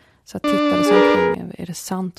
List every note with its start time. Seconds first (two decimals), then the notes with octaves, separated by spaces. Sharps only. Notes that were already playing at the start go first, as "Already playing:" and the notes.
0.44 D4
0.87 G#4 A#4 B4